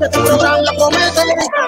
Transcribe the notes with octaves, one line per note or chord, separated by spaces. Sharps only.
D5
A#4
C4
E4
D5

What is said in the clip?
Este programa promete.